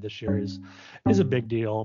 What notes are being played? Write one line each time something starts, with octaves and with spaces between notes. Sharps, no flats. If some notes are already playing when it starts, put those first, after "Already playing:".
G2 G3 C#4
G#2 G3 C4 G4